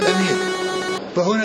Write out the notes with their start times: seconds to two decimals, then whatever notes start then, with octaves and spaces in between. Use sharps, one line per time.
0.02 G#4
0.08 F#4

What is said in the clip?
الأمير. فهنا